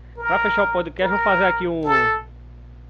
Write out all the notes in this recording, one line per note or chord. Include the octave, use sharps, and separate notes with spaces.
A#4
A#4
A4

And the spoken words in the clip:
pra fechar o podcast, vamos fazer aqui um.